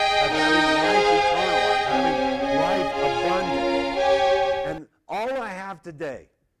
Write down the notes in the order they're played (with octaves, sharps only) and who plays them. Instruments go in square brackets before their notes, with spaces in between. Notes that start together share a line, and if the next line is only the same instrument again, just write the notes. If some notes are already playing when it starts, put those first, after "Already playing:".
Already playing: [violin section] G#4 D#5 G5
D#4 A#4 D#5 G5
G#4 C5 F5 G#5
G#4 D#5 G5
C4 G4 C#5 F5 G#5
C#4 G#4 D#5 G#5
F4 G#4 C#5 F5 G#5
C#4 F4 A#4 F5
G4 C#5 G#5